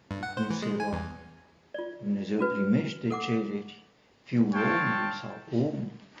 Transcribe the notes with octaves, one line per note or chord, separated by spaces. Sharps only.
G2
F#5
C5
E3
G#3
G#5
E2
F4 D5
C#4 F#4 B4
A4 F#5 D6
C4 D4 C#5 F5 G5 A5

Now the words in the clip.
nu se roagă. Dumnezeu primește cereri, Fiul omului sau omul